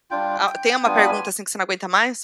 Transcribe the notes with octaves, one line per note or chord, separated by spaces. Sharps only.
G3 D4 F4 G5
G3 B3 D4 F4 G#5
B5
G#5